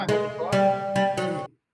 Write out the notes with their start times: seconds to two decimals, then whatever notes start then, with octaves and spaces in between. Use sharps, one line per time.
0.09 G#3
0.52 G3
0.96 G3
1.18 F#3